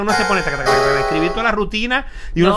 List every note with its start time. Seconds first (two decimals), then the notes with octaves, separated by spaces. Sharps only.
0.09 A#4 C5 F#5 G#5 A5
0.66 E4 G4 G#4 B4 C#5 D#5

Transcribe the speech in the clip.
uno se pone taca, taca, taca, taca, a escribir toda la rutina y uno No,